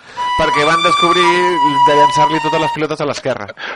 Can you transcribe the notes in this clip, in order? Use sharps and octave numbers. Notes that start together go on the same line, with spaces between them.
B5
D6
B5
A#5